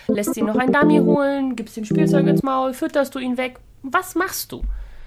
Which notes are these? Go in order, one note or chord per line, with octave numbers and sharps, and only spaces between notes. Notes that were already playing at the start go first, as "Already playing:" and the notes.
A3 C4
C4 E4
A#3 D4
A3 C4
G3 A#3
F3 A3
E3 G3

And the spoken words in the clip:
lässt ihn noch ein Dummy holen, gibst ihm Spielzeug ins Maul, fütterst du ihn weg. Was machst du?